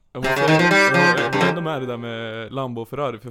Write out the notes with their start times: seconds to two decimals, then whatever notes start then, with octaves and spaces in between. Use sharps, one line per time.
0.24 C3
0.36 C#3
0.48 D#3
0.59 F3
0.71 G3
0.94 F3
1.17 A#2
1.33 G2
1.41 F2